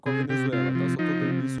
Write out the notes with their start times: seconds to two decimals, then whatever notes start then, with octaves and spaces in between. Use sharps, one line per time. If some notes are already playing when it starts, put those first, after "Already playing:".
0.06 C3 G#4
0.29 C3 G4
0.53 C3 F4
0.75 F3
0.99 F3 D#4
1.22 C3